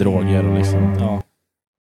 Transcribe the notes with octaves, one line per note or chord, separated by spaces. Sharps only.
G2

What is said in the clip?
droger och liksom. Ja.